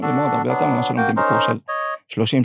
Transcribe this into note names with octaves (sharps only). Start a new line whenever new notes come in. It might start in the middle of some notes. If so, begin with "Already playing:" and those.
D4 F#4 A4
F#3 B3 D4
A#3 F#4 G5
C#4 D#4 A#4 C5
C#5 D#5